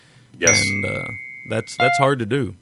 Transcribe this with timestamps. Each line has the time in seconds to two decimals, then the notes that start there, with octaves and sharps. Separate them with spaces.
0.47 C7 C#7
1.80 F5